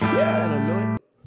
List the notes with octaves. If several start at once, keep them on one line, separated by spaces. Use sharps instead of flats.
A2 G3 A3 G4